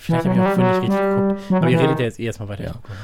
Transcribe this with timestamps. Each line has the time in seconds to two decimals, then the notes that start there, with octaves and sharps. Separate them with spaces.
0.09 E3
0.25 F#3
0.36 F#3
0.46 G3
0.57 F#3
0.88 G3
1.50 F#3
1.61 E3
1.72 E3
1.82 D#3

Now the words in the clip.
Vielleicht habe ich auch vorhin nicht richtig geguckt. Aber ihr redet ja jetzt eh erstmal weiter.